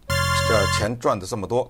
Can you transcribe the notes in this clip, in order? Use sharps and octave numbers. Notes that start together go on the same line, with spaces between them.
F1 C#5 C6 F6 A6